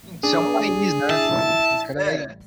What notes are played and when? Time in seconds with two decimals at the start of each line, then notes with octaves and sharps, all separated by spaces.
0.23 D4 G#4
1.10 E4 A5